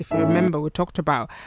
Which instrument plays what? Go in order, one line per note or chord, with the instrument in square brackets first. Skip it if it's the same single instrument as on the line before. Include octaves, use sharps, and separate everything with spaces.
[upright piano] G#2 E3 A3 C#4 E5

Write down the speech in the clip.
If you remember, we talked about